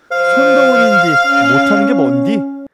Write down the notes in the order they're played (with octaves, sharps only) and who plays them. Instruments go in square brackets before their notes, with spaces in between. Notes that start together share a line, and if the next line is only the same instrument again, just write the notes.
[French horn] C5 [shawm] F5
[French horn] C#4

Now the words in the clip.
손동훈 인디, 못하는 게 뭔디?